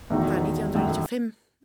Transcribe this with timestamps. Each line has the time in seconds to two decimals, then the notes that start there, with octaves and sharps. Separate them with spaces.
0.10 E2 D#3 A3 D#4 F#4
0.74 F#2 D#3 A3